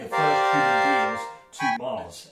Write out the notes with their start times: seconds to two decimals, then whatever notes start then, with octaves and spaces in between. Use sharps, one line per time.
0.12 G4 A#4 C5 D5 F5
1.60 G5 G#5 B5 C#6